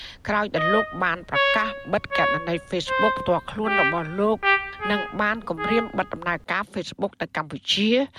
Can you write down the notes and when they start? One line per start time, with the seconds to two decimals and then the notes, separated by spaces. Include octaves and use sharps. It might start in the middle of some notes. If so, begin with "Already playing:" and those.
0.58 D#5
1.34 C#5
2.12 C#5
2.88 C5
3.66 G4
4.43 G4
4.81 G#4
5.59 G#4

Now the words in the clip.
ក្រោយដែលលោកបានប្រកាសបិទកណន័យ Facebook ផ្ទាល់ខ្លួនរបស់លោក និងបានគម្រាមបិទដំណើរការ Facebook នៅកម្ពុជា